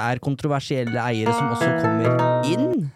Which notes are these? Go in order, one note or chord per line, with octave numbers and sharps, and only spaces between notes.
F#5
A#3
F#5
E3
A4
B2
D#4